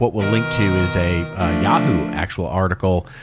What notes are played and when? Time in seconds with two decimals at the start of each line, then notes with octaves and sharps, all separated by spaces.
0.18 B2 D#3 A#4
1.37 F3 A3 D4